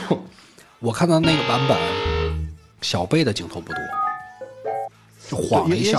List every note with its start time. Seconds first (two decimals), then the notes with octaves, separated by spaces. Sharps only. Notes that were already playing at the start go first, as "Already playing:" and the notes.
1.24 C#4 G#4 A#4
2.05 D#2
3.39 E4
3.70 F#5 F6 G#6
3.90 G5 D#6
4.03 F#5 G#5 A6
4.41 C5
4.65 A4 C#5 E5 F#5 G5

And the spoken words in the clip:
我看到那个版本，小贝的镜头不多，就晃了一下。